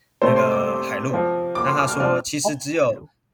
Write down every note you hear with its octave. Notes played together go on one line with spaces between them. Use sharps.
C3 A3 C4 C5
C6
D6
F3 C4
D6
C6
D6
F6
F3 D4 F6